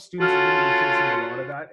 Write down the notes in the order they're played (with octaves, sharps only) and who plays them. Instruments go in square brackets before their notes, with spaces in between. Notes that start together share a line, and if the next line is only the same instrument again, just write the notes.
[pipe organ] C#4 A4 F#5 [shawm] F4 [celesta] F#4 F6 [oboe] A5